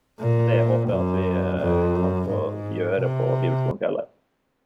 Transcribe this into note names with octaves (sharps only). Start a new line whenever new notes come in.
A#2
F#2
F2
F#2
G#2
C3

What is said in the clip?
det håper jeg at vi eh, kan få gjøre på Bibelskolen Fjellet.